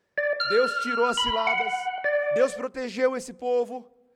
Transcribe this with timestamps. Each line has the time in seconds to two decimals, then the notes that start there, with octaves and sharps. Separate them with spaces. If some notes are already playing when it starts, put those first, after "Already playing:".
0.18 D5
0.40 F6
1.17 B5
1.47 F#5
2.04 D5